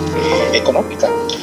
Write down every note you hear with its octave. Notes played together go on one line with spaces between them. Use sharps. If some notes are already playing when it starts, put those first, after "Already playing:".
Already playing: F2 D#3
A#4
A#4
C5
D5
A#4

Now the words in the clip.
económica.